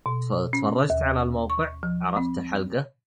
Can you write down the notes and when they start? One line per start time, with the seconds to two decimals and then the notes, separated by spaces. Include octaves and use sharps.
0.06 B2
0.53 C#4
0.90 D#2
1.50 C#6
1.83 F3
2.17 C4